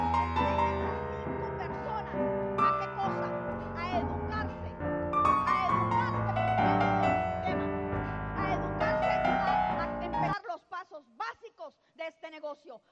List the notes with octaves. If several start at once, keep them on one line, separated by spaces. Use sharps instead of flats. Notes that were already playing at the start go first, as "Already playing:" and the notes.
Already playing: E2 G#5 A#5
A#5 C6
C3 E3 G3 A5 B5
A#5 C6
C#2
C3 E3
C#2
B2 G3
C2 D6 E6
A#2 F3
F#1
E2 C#3
F2
D3 F3
D6
B1 C#6 D#6
C6 D6
A2 F3 B5 C#6
A#5 C6
A1
E5 F#5
F#5
G2 D3 F#3 F5 G5
F5 G5
F2 E5 F#5
D3 G3
G#1
G2 D#3
B1 D#5 F5
E5 F#5
B2 F#3 F5 G5
F#5 G#5
A#1
D#3 G#5 A#5